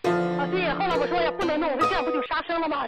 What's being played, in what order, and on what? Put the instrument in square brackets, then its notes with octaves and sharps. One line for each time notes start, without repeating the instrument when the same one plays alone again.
[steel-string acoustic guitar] E2 D3 [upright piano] F3 F4
[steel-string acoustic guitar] A#4 B4
C4 D4
[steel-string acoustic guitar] B3 A#4 D#5 [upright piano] D#6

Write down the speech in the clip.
啊，对，后来我说呀不能弄，我说这样不就杀生了吗？